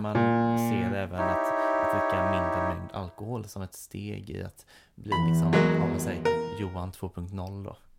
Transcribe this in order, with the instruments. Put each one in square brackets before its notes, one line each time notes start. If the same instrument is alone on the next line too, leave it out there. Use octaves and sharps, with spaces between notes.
[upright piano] A#2
[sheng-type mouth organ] D#4 E4 G4 C#5
[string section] E2 [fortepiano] B5
[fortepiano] F#3 G#3 A#3
A#4